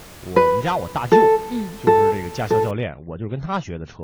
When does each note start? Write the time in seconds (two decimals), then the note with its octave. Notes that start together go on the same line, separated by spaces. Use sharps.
0.36 B4
1.12 A4
1.87 A4
2.50 A4